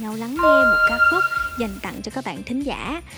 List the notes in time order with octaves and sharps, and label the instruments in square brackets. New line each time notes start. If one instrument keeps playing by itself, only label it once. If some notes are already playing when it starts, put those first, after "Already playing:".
[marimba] D#5 C6 [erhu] F6